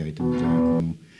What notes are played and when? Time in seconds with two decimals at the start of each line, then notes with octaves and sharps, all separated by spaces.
0.20 B2
0.43 E2